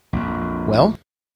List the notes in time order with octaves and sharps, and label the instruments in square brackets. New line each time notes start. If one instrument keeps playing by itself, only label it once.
[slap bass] A#1 F2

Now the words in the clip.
Well,